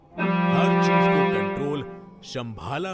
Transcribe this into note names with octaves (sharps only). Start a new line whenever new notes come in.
F3 G3